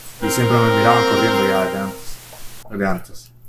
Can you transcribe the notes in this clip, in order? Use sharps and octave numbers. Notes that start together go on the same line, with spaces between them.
C4 A#4